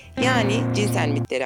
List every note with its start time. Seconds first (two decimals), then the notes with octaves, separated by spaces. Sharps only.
0.17 A#2 C4